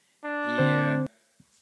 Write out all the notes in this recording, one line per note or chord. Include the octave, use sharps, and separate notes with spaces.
D4
D3 C4 C5